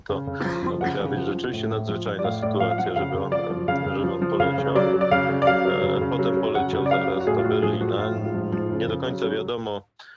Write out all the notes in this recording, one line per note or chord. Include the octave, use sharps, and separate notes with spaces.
C#3
C#3
F3
F3
C#3 F#5
C#3
F3
F3
A2
A2
F3
F3
D5
A2 F5
A2 D5
F3 F5
F5
F3 F#5
C#3 F5
C#3
F3 D5
F3
C#3 F5
C#3
F3
F3
C#3 F5
C#3
F#3 D5
F#3
D5
C#3 F5
C#3
D5
F#3 F5
F#3
C#3
C#3
F#3
F#3
C#3 F#5
C#3
D5
F#3 F5
F#3
F#4
A2 G#4
F4
A2 F#4
F3 G#4
F3 F#4
A2 F4
A2
F4
F3
F3
C#3
C#3
F#3
F#3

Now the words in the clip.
To, to musiała być rzeczywiście nadzwyczajna sytuacja, żeby on, żeby on poleciał. E, potem poleciał zaraz do Berlina. Nie do końca wiadomo,